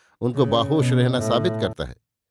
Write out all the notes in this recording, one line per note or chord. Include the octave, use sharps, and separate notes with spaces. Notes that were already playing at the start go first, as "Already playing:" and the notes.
C#3
B2
A2